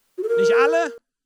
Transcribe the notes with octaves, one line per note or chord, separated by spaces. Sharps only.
F#4
A4
A#4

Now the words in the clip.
Nicht alle,